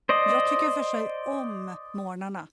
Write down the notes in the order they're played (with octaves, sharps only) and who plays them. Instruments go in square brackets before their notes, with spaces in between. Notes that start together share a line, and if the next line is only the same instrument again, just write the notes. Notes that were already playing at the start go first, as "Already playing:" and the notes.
[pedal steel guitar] C5 D5 D#5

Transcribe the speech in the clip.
Jag okay. tycker för sig om morgnarna.